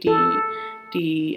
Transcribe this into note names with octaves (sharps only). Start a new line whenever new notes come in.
A4